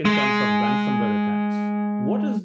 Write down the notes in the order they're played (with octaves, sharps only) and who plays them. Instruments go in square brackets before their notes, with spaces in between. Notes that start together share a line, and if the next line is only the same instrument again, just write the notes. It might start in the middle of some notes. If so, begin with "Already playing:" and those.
[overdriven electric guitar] G#3